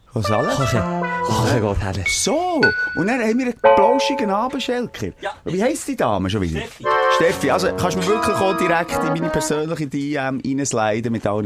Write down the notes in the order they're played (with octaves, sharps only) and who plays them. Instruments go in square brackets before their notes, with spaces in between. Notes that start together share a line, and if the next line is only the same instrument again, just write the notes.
[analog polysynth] D5
E5
F3
B4
A2
[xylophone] C#7
F#6
[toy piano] A4 C#5 F5 G#5 A5 C6
[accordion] F#4 A4 C5 D5 C6
F#2
A#3 E4 D#6
D#3 B3 C#4
D#4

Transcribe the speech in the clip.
Was alles? Koche. Koche geht her. So, und dann haben wir einen blauschigen Abend, Schelker. Ja. Wie heisst die Dame schon wieder? Steffi. Steffi, also kannst du mir wirklich auch direkt in meine persönliche DM reinsliden mit allen